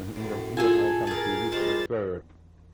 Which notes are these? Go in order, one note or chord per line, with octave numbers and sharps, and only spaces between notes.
F#2 A2
F4 G#4 A4 G#5
G#4 A#4 A6
G3 G#3 A#4 C5